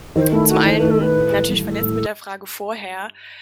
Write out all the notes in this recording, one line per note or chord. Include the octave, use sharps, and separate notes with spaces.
D#3 C5
A3 E4
E4 F#4
D#3 C5
D#3 B4
A4
A3 B4
A2
E3
G3
A2 A4
A2